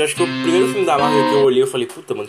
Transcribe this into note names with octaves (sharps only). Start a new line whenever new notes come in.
C3 C5
B3 D#4 B4 C5 F5 B5 C6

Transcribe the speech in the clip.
Eu acho que o primeiro filme da Marvel que eu olhei e falei, puta, mano,